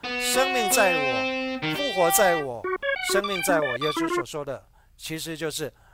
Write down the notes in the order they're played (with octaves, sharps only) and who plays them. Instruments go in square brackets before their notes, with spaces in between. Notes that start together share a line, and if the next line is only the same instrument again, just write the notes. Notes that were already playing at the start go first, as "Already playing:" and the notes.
[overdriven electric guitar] B3
F#4
C4
D#3
G4
[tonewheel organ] F#4
C#5
F#5
F#4
D6
G5
D4
D5
D6
E4
F4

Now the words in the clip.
生命在我，复活在我，生命在我。耶稣所说的其实就是